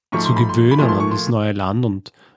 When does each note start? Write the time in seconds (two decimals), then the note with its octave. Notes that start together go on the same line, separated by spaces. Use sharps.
0.12 G#2 F3 A3 C#6
0.25 C6
0.36 B5
0.49 C6
0.71 B5
0.78 A#2 F3 A3 C6
0.88 C6
1.00 C#6
1.11 C6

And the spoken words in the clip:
zu gewöhnen an das neue Land und